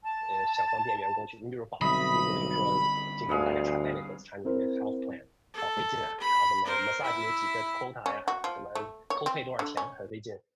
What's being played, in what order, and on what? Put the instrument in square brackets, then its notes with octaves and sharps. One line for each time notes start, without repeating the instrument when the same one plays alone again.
[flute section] A5
[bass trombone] B1 [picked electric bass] D3 G3 C4 [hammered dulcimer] D#5 E5 [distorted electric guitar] B5
[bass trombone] D2 [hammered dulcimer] G2 G#4 F5
[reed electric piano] C4 E4 A#4 C5
[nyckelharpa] A4
B5
A#4 C5
E4 E5
[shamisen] C#4
F#4
F3
A3
C#5
C4
D3
C#4